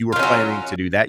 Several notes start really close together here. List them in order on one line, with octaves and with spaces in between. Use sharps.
F4 D#3 C#4 F#3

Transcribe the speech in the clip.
you were planning to do that.